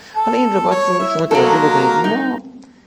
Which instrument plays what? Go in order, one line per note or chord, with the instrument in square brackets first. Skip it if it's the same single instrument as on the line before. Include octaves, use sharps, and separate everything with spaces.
[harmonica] A4
C#5
E4 E5
[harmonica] F#3 A#3 A#4 [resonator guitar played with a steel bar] G#3 A4
[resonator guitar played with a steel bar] D#4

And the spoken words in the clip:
حالا این روایت رو شما توجه بکنید. ما